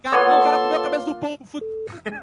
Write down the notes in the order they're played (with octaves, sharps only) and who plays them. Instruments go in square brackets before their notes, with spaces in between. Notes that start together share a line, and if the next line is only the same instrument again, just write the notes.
[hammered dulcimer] A#3 F4 F#5 [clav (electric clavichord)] B3 C#5 [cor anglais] A4 [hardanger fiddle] C6